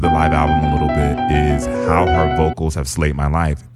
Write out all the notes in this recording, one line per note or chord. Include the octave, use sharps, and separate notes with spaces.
B2 G5
G5
G5
G5
B2
G5
G5
E5
B2 F#5
G5
F#5
B2 E5
C#5
B4
A#4
B2 F#4
F#5
E5
F#5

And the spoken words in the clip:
the live album a little bit, is how her vocals have slayed my life.